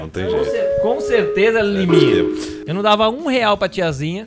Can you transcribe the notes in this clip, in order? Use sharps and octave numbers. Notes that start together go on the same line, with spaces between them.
A4
C#5
G#4
D#4 F4 F#4 G#4